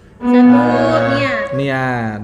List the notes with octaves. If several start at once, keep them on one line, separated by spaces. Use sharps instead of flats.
B3
C#5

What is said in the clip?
Satu Ah, niat. Niat.